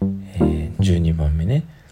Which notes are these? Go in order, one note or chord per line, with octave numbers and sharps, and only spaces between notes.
G2
D#3 G3 A#3 F4
G2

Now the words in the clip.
えー、12番目ね、